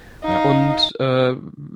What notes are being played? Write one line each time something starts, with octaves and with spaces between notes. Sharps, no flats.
D#4 F5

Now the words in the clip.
Ja. Und äh,